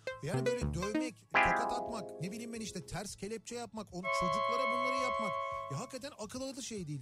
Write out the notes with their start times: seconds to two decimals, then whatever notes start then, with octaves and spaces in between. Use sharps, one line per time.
0.07 C5
0.34 C3
0.46 B4
0.62 D2
0.82 C5
0.95 D#4
1.34 G#3 C4 E4 F4 G4 G#4
4.05 C#5 E5 C6 C#6